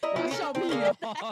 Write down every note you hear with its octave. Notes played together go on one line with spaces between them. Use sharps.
E4 D#5 E5 A#5
B3 C#4 E4 F4
C#4 A4 A#4
C4
D3 A#3 G#4 A#4